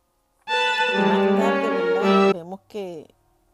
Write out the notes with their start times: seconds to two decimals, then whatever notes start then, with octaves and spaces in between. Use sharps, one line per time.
0.49 B4 A5
0.92 G3 G#3
1.38 C#4
1.71 A#4
2.01 G3 E5